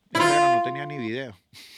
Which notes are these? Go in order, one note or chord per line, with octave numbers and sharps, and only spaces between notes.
E4
F4